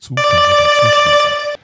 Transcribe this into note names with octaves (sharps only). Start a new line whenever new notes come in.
D5